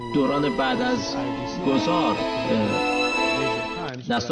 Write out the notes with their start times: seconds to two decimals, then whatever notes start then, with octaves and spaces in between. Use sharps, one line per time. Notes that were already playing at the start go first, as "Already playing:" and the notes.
Already playing: B5
0.09 C4 E4 G4
0.60 A#3 C#4 E4 A4
1.11 C#4 F4 A4
1.62 A3 C4 D#4 D#6
2.12 C4 E4 A4
2.63 B3 D4 F4 E6
3.14 A3 C4 E4 A4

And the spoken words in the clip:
دوران بعد از گذار دست